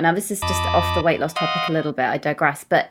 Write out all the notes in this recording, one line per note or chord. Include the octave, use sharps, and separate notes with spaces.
F2 D#5 A5 B5 D6
D#5 F5 F#5 C6 D#6